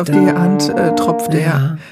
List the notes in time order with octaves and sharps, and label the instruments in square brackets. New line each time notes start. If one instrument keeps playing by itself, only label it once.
[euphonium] D3 [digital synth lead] D4
[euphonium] A#3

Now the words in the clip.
auf die Hand äh, tropfte. Ja. ja.